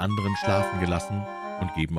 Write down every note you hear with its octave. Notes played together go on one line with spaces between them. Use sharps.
C#6
C6
A#5
G#5
G3 G5
F4
C#4
G3
G3
F4
G#3
D#4